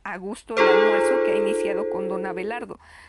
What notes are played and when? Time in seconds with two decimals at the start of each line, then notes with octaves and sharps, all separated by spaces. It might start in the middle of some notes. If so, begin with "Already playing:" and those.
0.57 D#4 F4 G#4 A4 C5